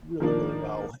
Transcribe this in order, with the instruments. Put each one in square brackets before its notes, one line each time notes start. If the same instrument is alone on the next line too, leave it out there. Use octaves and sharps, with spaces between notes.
[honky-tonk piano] D#3 F3 A#3 D4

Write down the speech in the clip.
really, really well